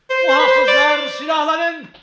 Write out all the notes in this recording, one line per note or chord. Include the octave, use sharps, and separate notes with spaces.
C5
C5
B4
C5
D5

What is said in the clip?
Muhafızlar silahlanın.